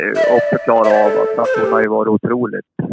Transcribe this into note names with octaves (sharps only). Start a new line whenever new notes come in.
E5
D5
E5
C5
D5
A4
C5
A4
G4